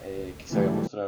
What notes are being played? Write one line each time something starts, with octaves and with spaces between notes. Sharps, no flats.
D2
G#2 D3 E3 F#3 G3 A3